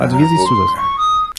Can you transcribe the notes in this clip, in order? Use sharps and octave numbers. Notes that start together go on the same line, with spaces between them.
A#5
C6
C#6
D#6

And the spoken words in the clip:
Also wie siehst wo, du das?